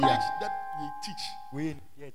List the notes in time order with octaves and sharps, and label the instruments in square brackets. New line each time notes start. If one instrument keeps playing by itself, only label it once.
[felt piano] G5 G#5 C6